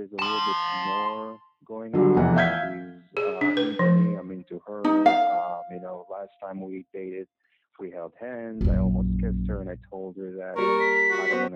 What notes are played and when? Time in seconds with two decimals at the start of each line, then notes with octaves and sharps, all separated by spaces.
0.19 A5 C6
1.93 D3 F#3 G3
2.16 F1 E2 E3 F#5
2.36 E5 F5 G6 G#6 B6
3.17 G#4
3.41 D4
3.57 B4
3.79 F3
4.85 D#4
5.06 F5
8.61 A#1 F#2
10.56 G3 A#3 A#4 C#6
10.80 B6
11.10 F#4
11.31 B3 C5